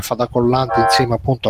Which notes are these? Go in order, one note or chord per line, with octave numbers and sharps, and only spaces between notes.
F4 A#4 C#5 E5 G5